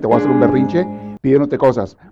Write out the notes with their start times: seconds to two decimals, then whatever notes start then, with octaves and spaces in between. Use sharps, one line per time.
0.11 G#3 D4 G#4
0.58 G#2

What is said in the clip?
te voy a hacer un berrinche pidiéndote cosas.